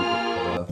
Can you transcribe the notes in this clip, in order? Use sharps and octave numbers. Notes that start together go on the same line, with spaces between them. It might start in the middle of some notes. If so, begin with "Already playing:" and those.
Already playing: A#3 F4 G#4 F6